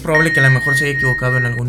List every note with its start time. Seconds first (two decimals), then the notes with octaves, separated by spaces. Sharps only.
0.15 A#6